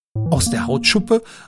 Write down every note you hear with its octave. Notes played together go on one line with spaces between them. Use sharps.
A2
E3
F2
A#3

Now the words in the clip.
Aus der Hautschuppe